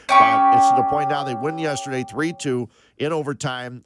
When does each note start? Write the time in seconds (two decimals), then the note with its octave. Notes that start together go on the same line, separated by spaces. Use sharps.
0.09 C#4 G4 C#6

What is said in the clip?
But it's to the point now they win yesterday, three two in overtime.